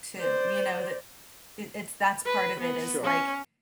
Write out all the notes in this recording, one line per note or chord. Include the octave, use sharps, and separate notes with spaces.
C5 D5
B4
B3
C#4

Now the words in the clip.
too. You know that it, it's that's part of it is Sure. like,